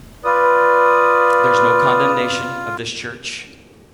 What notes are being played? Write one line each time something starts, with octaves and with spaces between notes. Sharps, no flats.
F4 B4 D5 D#6